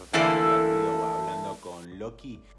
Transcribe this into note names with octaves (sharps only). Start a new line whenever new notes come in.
D3 E3 A3 A#3 E4 A4